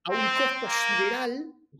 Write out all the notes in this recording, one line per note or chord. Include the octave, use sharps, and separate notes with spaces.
C4
A#3